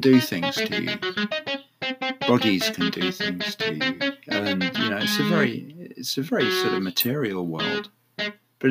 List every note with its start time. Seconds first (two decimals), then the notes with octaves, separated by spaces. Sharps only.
0.13 D#4
0.43 C#4
0.58 A3
0.72 G#3
0.88 G#3
1.03 F#3
1.17 G#3
1.32 D#4
1.47 C#4
1.83 C4
2.02 C4
2.22 C#4
2.42 C4
2.62 A3
2.81 G#3
3.02 F#3
3.21 G#3
3.41 G#3
3.61 A3
3.82 C4
4.02 C#4
4.32 D#4
4.46 C#4
4.61 C4
4.75 G#3
4.80 A3
5.01 G#3
6.40 F#3
7.60 G#3
8.19 G#3